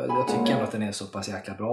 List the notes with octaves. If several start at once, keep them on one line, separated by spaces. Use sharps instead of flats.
G#5 B5
A#2 G#3 C#4 F#5 A#5
C#5 F5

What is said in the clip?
jag tycker ändå att den är så pass jäkla bra.